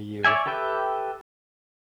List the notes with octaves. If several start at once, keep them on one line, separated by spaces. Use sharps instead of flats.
C#5 D5 E5 G#5
G4 A4 B4 E5 G5